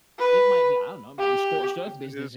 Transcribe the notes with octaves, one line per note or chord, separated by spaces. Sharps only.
B4
G4